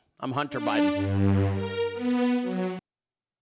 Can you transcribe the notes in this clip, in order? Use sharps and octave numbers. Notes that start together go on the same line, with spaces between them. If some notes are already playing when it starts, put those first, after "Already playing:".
D4
G2
A#4
B3
F#3